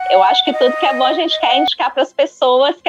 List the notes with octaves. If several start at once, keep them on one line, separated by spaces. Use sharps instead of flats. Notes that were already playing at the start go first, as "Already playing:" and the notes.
Already playing: F#5
F#5
D#5
D#5
F#5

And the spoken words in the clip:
Eu acho que tudo que é bom a gente quer indicar para as pessoas que